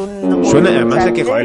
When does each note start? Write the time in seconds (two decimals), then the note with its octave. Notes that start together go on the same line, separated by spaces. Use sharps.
0.22 F#2
0.34 F2
0.45 A2
0.56 A#2